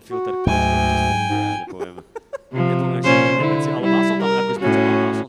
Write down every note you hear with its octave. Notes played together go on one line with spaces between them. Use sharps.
F#4
D2 G#2 F#3 G#3 G5 G#5
G#2
C3 F3
A#2 C#4 C5
D3 E4
G3 E4
A#4
A2 C#4 F#4